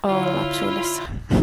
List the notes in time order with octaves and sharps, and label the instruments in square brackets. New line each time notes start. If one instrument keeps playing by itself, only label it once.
[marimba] D3 C#5 [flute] E4 [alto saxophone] F4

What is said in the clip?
Oon lapsuudessa.